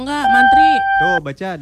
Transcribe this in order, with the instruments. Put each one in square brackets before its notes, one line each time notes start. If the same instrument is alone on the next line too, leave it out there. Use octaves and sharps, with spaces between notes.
[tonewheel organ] G5